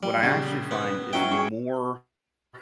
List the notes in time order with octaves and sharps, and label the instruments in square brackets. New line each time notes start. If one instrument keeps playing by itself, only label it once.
[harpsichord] G3
[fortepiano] A#1 C#3
[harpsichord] B3
[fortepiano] F#3 C#4 E4 [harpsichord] G5
[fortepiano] G#4 C#6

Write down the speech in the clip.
What I actually find is more